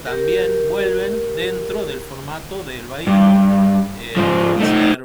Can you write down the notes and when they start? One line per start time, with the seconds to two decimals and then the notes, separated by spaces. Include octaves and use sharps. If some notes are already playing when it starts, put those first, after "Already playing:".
0.07 G4 A#4
3.07 G2
4.17 G#2 F3
4.60 A3 D#4